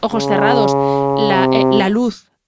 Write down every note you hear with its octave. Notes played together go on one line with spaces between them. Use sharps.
C#3
C3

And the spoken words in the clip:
ojos cerrados, la, eh, luz,